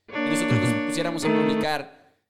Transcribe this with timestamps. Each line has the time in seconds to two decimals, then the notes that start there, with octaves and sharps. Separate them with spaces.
0.11 A#3 D4 C#5
1.22 D#3 A3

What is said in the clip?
y nosotros nos pusiéramos a publicar